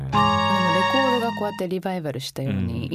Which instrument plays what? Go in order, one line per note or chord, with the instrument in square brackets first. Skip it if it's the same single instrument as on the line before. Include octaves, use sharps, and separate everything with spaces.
[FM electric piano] G#2 E3 G#3 [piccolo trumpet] C#5 [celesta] G#5 C6 D6 [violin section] A#5